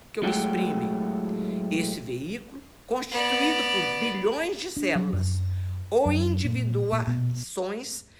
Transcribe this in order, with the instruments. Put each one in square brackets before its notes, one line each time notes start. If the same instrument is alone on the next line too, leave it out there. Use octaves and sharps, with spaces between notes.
[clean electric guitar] A2 F#3 G#3 A3 F#4 G4
[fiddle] B3 D5
[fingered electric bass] D4
F#3
F#2
F#2
A#2
A#2
B2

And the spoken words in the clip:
que o exprime esse veículo, constituído por bilhões de células ou individuações,